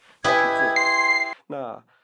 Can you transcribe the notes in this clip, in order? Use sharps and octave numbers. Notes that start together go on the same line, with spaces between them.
E4 G4 B4 D#5 E5 G#5 G#6
C6 C7